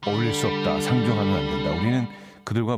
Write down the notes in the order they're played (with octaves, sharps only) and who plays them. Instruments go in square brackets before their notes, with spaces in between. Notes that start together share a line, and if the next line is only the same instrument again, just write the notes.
[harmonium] D3 [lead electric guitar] G3